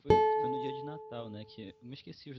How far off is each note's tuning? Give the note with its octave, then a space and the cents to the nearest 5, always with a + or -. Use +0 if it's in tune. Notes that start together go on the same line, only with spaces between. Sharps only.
A4 -25